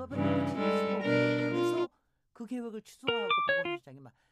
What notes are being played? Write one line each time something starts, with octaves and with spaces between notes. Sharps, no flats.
G2 C#3 E3
G3 G#3 A4
B2 D4 A#4
F4
A#4
D6
C#5
F4